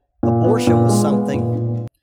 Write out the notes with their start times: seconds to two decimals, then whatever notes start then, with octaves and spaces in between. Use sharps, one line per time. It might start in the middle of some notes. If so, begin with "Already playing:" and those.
0.23 A#2
0.44 B3
0.67 A#2
0.89 G#3
1.12 B3
1.34 A#2
1.55 A#2